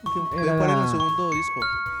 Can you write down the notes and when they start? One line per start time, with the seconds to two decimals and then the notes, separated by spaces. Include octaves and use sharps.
0.06 C#6
0.38 G#6
0.68 C#6
1.00 C#6
1.32 C#7
1.62 F6